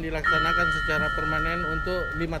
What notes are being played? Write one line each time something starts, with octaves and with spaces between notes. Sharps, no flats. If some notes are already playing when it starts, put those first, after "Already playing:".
E6 F6 A6 A#6